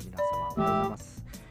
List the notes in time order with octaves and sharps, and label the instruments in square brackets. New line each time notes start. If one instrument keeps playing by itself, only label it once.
[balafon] D5 [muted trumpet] B5
[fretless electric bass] E3 G#3 A3 [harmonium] G4 [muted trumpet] E5